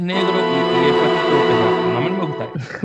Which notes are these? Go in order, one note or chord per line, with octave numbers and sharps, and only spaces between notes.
F3 B3 E4 F#4 A4 B5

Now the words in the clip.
negro y, y, es flaquito es rápido. No, a mí no me gusta eso.